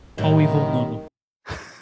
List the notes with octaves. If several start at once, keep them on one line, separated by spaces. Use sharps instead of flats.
F#2 A2 C3 D#3